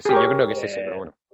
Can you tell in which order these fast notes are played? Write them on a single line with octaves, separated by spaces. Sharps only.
G#4 G4 A#4 C#5